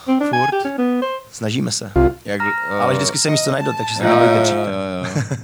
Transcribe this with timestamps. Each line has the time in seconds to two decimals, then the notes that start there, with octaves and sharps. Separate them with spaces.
0.08 C4
0.21 D4
0.33 G#5
0.52 G4
0.65 C#4
0.78 B3
1.02 C5
1.96 C2 F4
2.40 A#5 F6 A#6
3.26 D#5
3.58 A5
4.03 D#4 F4 E5 F5